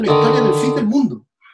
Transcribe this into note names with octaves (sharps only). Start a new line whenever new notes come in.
D3 D#3